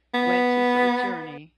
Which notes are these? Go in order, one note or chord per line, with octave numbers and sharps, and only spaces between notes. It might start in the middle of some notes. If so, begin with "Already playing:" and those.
B3